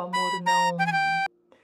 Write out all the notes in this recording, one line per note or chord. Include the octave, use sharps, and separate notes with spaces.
B5
A#5
G5
G#5
G5